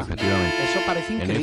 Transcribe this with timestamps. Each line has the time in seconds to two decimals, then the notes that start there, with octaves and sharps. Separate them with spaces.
0.18 E4 F4 A4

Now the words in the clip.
Efectivamente. Eso parece En increíble.